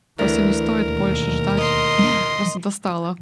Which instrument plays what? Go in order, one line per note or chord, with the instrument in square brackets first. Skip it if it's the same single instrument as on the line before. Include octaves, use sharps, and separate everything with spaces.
[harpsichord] D2 [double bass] E3 [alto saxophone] A#4
[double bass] D#2 B2
[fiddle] D#5 C6